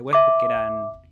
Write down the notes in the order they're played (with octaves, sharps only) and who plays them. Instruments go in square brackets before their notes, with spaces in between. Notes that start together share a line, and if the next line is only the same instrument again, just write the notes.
[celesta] E5 D6